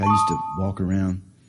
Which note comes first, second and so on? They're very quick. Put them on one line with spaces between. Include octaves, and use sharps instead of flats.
A5 C#6 D#6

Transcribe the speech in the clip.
I used to walk around